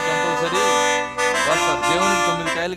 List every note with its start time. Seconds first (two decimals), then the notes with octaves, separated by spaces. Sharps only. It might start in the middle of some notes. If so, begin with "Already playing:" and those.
Already playing: B3 D4
0.35 B3
0.44 C4
0.53 B3 D4
1.17 B3 D4
1.33 C4 E4
1.49 D4 F4
1.81 D4 F4
1.97 D4 F4
2.45 C4 E4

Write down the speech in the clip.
కంపల్సరీ కోస్తారు. దేవునికి తొమ్మిది కాయలు